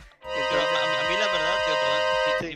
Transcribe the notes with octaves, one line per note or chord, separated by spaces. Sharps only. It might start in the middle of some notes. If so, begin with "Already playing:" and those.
C5 D#5 A#5 B5